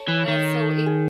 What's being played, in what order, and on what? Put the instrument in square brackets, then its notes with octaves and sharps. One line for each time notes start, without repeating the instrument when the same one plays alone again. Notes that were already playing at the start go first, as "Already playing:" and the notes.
Already playing: [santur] A4 C#5
[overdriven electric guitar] E3
D#3
[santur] G#4